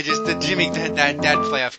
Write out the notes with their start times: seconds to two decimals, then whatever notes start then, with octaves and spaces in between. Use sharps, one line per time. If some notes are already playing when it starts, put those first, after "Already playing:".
0.09 A3 D#6
0.25 F2
0.41 D3
0.57 F2
0.72 A3
0.88 F2
1.03 D3
1.19 F2
1.34 A3 D6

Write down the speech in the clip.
just the Jimmy that that that playoff